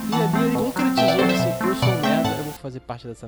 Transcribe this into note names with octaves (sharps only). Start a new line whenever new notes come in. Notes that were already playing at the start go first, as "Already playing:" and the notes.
Already playing: E3 A3 C4
E3 F#5 A5
A3 C4
B2
F#3 C4
B2 E5 G5
D5 F#5
F#3 C4 A4 C5
C5 E5
B2
A3 C4
B2 D5 F#5
A3 C4 E5 G5
A2 F#5 A5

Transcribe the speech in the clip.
E ali ele concretizou e falou assim: Eu sou merda, eu vou fazer parte dessa